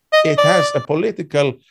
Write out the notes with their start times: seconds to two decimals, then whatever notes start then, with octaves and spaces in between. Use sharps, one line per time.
0.13 D#5
0.38 D5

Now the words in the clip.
it has a political,